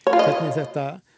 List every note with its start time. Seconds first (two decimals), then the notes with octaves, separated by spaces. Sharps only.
0.07 C#5
0.13 F4
0.19 D#5